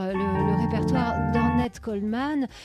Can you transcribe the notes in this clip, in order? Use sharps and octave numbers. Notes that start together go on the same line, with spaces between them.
F2 A5 C#6
D3 F3 A3 G5 A#5
F2
D3 F3 A3
E2 F5 A5
D3 G3 A#3
E2 A5 C#6